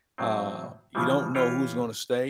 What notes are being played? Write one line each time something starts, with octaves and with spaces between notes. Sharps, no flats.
A2 F#3 C4
C#3 E3 F3 G3
E3 F4 G4 C#5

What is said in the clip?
Uh, you don't know who's going to stay.